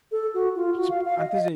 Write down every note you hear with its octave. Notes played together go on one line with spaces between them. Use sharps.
A4
F#4
F4
F#4
F5
F5
D#5